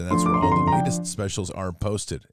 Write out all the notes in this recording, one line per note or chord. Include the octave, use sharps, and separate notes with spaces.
D2 D3 F3 C6
D6
C6
G1 F2 D3 F3 A#5
C6
A#5
F3 D4 G5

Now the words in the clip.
And that's where all the latest specials are posted.